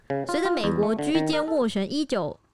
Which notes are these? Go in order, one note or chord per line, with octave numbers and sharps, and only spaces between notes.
C#3
F4
F4
E2
A3
D3
D#3
A#4
A4